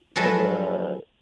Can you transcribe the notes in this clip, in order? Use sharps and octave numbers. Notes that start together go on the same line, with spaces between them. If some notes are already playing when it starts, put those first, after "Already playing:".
F3 F#3 G#3 A4 B4 E5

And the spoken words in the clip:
这个